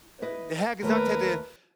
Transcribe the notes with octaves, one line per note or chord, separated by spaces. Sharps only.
E4 B4 D#5
D#2 A3 A#4 B4